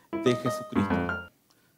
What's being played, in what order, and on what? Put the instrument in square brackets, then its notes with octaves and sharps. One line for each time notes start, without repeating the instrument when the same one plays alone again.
[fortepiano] E4
D#5
D#5
G2
F2
F6